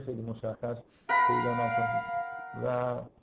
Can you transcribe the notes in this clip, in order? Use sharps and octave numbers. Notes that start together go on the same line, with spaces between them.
A#4 F5 F#5 B5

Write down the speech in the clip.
خیلی مشخص پیدا نکنید. و